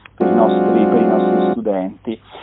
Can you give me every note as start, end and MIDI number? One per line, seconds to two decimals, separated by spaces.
0.21 1.53 54
0.21 1.53 56
0.21 1.53 60
0.21 1.53 62
0.21 1.53 65
0.21 1.53 66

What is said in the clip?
per i nostri, per i nostri studenti.